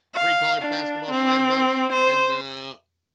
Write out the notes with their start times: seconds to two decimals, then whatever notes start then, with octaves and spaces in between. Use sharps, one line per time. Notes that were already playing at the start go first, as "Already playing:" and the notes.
0.14 F5
0.62 D4
1.10 C4
1.92 C5